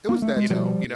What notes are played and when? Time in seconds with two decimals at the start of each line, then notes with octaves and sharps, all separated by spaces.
0.09 A#3
0.22 A3
0.36 G#3
0.50 B2 F3 G3